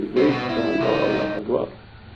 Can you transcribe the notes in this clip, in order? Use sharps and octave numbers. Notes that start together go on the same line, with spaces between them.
G3 C4
B2
E4
C2 D#4